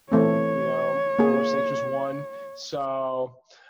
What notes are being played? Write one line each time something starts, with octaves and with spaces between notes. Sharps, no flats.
E3 A3 C4 C#5
A#3 G#4